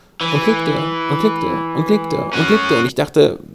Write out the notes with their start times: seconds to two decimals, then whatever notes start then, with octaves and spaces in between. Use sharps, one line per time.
0.21 E3
2.33 C#4 F#4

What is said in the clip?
und klickte und klickte und klickte und klickte und ich dachte,